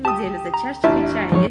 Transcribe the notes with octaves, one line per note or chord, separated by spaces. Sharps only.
G4 A5 D#6
A#5
A1 D4 E4 F4 E5 A5
G#2 F3 F#3 C#5